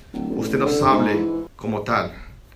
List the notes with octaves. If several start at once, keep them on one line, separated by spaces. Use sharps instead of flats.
D1
A1
D3
G#2
E3